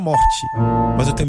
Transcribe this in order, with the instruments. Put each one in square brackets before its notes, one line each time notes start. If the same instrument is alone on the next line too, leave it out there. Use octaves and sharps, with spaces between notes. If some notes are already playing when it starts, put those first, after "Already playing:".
[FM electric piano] A5
[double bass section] A1 A#2